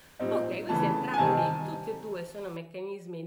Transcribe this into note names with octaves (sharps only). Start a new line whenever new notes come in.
A#2 G3 C4 D#4
C#3 E3 A3 A5
G#5
C3 D#3 G3 C4 D#4 A5